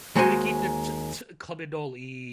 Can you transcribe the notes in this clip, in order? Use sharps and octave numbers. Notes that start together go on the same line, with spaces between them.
D#2 G#3 F#4 C5 F#5 G#5